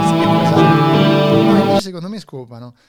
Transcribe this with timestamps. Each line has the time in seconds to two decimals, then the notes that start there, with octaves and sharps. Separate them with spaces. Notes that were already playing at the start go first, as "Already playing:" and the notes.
Already playing: A2 E3 G3 E4
0.19 A2 G3 E4
0.56 D3 E3 A3 E4 G4
0.93 D3 G3 A3 E4 G4
1.31 A2 E3 A3